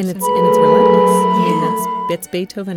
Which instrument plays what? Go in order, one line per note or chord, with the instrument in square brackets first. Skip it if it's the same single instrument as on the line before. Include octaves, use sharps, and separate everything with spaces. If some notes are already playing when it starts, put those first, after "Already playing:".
[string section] F#3 A3 A#4 [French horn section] G#4 B4 [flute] B5